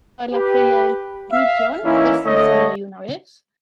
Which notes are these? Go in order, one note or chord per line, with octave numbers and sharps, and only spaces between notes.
G4 B4
E5 F5
E3 A#3 C#4 D#4 E4
D3 A3 C#5 D#5